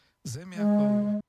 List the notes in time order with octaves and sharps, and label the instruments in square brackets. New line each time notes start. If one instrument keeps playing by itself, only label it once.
[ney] G#3